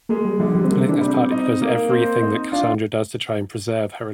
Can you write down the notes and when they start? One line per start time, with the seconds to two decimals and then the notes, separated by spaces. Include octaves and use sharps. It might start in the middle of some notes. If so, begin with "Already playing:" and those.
0.09 G#3 A#3
0.25 G3
0.39 D3 F3
0.55 G3
0.64 C4
0.70 C3 A#3
0.89 D4
1.01 G3 C4
1.16 C4
1.31 D#4
1.62 A#3
1.91 C4
2.21 D#4
2.52 D4 F4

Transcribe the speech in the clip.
And I think that's partly because everything that Cassandra does to try and preserve her